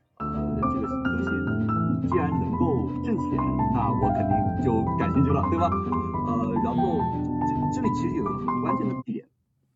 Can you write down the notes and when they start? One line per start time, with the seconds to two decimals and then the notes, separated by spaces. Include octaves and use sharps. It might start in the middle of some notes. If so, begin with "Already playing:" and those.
0.20 D2 E6
0.34 D2
0.48 E1
0.62 C4 D6
0.76 C4
0.84 E6
0.91 C4
1.05 F2 F6
1.20 G3
1.27 F6
1.33 D3
1.47 A2 F6
1.62 A2
1.69 E6
1.75 E3
1.89 C3
2.03 F2
2.12 C6
2.19 F3
2.32 F1 A5
2.46 E2
2.53 B5
2.60 C3
2.75 D4
2.89 B3
3.03 B3
3.18 D4 B5
3.32 C2
3.38 C6
3.45 C2
3.59 A2 A5
3.74 A2
3.81 B5
3.87 B1
4.02 G2 G5
4.09 F5
4.16 G2 E5
4.30 A1 G5
4.44 F2
4.59 C3
4.73 G3
4.87 E3 B5
5.00 F2 E6
5.14 F2 E6
5.30 G2 D6
5.43 C4 C6
5.57 F3 E6
5.71 G3 D6
5.86 E2
5.92 C6
6.00 E2
6.14 G1 B5
6.28 G1
6.42 G2
6.56 E2 A5
6.71 F3
6.78 G5
6.85 E2
6.99 B2 A5
7.13 D4
7.27 B2
7.41 D3 A5
7.56 G1
7.62 A5
7.69 D3
7.84 E1 B5
7.98 E2
8.13 E1
8.26 G3 D6
8.41 E2
8.48 C6
8.54 B2
8.69 C4 C6
8.83 C3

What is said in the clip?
呃，这个东西既然能够挣钱，那我肯定就感兴趣了，对吧？呃，然后这这里其实有一个很关键的点，